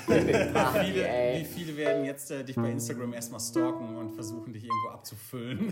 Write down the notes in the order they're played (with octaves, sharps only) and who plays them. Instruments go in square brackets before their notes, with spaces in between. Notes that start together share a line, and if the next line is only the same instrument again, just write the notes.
[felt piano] F2 A#2 D3 [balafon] E4 B4
[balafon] G#4 A#4 E5
[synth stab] A#2
E4
C6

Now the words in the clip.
Pimmelparty, Viele, wie ey. viele werden jetzt äh, dich bei Instagram erstmal stalken und versuchen, dich irgendwo abzufüllen?